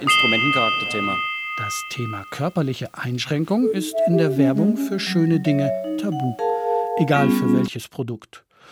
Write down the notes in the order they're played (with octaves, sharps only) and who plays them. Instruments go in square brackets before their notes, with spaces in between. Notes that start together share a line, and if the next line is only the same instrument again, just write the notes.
[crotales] D#6 C7 E7 G7
[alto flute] A4
D#4
E5
G4
C#4
G#3
C#4
[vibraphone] F#3
C#5 E5
D#4
F#5
G#4 A#4 F5 A5
G3 B3 C#4 F4 G#4